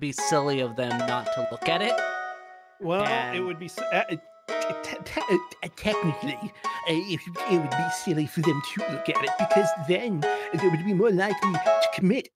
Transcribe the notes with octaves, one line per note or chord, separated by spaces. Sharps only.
G#4 C#5 G#5 B5
F#5 A#5
E5
D#5 F#5
E5
F#4 C#5
E5
D#5 F#5
F#4 B4 D#5 F#5 A#5
E5
D#4 A#4 D#5 E5
B5 D#6
G#4 D#5 A#5 C#6
A#5 C#6
D#4 F#4 A#4 C#5
F#5 A#5
B5 D#6
E4 B4 D#5
A#5 C#6
F#5 A#5
E5 G#5
E5 G#5
G#4 D#5 F#5 A#5
G#5 B5
G#5 B5
A#5 C#6
F#5 A#5
G#4 C#5 E5 G#5